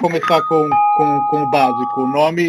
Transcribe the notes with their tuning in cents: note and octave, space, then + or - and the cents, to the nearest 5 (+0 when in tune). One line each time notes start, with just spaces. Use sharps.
D#6 +0
G#5 -5
D6 -35